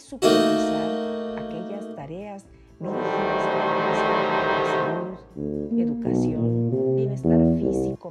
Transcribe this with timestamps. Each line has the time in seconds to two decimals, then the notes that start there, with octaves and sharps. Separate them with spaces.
0.22 A3 A#3 D#4 F#4
2.83 A1 D#3 F#3 G3 A3 C5
5.36 D2
5.71 A#3
6.05 B1
6.37 A#2
6.71 C3
7.24 E2
7.62 C2